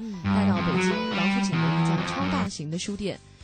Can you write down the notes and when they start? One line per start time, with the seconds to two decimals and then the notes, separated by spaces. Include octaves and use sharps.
0.24 G2
0.55 F2
0.74 F#3
0.91 B4
1.12 G3
1.53 E2
1.97 F2
2.21 F#2